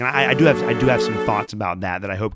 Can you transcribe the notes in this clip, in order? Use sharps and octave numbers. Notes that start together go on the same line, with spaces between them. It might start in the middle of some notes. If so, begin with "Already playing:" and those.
F#3 A#3 D4 A4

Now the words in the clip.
And I, I do have I do have some thoughts about that that I hope